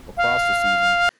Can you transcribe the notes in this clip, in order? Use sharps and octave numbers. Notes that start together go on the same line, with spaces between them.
F5